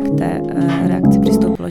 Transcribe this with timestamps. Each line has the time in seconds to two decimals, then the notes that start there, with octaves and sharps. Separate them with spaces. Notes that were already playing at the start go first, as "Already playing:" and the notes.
Already playing: G#3 C#4
0.11 D#3
0.35 F4
0.56 C#3
0.80 F#3
1.03 C#2
1.26 A3